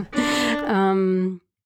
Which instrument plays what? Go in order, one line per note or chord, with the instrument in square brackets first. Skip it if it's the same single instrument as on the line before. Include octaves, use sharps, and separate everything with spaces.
[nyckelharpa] D4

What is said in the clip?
ähm,